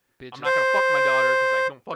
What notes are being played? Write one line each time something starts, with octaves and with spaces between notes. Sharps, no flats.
C5